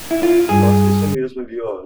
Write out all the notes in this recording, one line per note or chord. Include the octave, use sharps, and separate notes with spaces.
E4
F4
G2 G#4